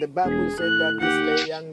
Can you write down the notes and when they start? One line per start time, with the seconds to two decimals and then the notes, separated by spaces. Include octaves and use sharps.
0.24 E1 G#4
0.60 A2 F#6
1.00 D#2 G4 F#5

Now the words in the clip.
the Bible said that this young